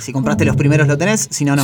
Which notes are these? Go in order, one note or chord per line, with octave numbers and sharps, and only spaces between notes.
A3
G#3
G2
B2
C#3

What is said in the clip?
Si compraste los primeros lo tenés, si no, no.